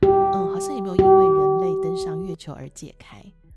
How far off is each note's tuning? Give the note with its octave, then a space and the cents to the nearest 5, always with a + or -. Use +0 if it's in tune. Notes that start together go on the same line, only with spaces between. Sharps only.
G4 -10
G4 -35